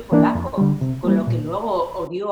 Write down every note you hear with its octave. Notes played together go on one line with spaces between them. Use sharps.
E3 A#3 D4
F2
D3 G3
C3
G3 A#3
A#2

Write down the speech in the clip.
polaco, con lo que luego odió